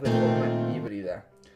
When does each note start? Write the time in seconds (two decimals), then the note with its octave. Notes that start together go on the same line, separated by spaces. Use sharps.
0.05 A#2 D#3 A3 C4 D4 F4